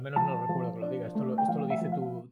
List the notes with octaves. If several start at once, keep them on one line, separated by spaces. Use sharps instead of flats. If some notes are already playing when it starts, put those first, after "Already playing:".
F3 A5
F3
D4
A3
G5
F3 F5
E5
F3
F5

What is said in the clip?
menos no recuerdo que lo diga, esto lo, esto lo dice tu,